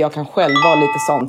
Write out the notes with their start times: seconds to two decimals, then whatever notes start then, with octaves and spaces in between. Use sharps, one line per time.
0.42 E6
0.49 B6
0.56 D6
0.62 A5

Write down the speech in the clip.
jag kan själv vara lite sån